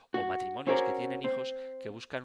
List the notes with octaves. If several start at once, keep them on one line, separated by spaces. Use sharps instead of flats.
F#4
C4 C#4 F#4 G#4 A#4 D5
C4